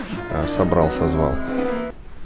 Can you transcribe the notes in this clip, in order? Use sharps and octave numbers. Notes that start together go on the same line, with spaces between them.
G#2
F4
F3 E4
D#3 D4
D#4
D#3
D#4
F#3
B3
B2 C4
E4
G#3
E3 C4
B3
A#3 E4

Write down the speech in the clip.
а, собрал, созвал.